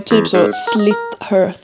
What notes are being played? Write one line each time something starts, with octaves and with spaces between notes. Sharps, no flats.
E2
G#2
F#5
A#4
D#5
A#4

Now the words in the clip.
typ så slit her